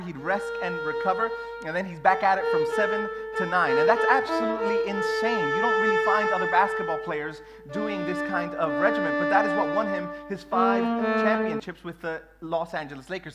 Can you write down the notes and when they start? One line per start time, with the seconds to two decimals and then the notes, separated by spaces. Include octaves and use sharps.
0.22 A#4
2.09 A4
2.40 A#4
2.72 A4
3.34 A4
3.66 A#4
3.96 A4
4.28 E4
4.59 A#4
4.91 A4
7.72 D4
8.65 D4
10.53 A#3
11.00 A3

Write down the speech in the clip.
He'd rest and recover. And then he's back at it from 7 to 9. And that's absolutely insane. You don't really find other basketball players doing this kind of regimen, but that is what won him his five championships with the Los Angeles Lakers.